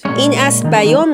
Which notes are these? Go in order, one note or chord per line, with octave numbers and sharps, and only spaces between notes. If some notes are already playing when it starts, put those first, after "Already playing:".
A#2 G#3 C#4 C#5
D#3 D#4
C#4
D#3 D#4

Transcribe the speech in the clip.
این اصل بیان